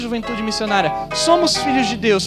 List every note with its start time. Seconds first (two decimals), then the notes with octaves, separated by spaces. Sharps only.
0.23 G#4 C#5 E5
0.67 C#4 E4 G4
1.11 D#4 G#4 B4 D#5
1.55 B3 D#4 G4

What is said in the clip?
juventude missionária, somos filhos de Deus.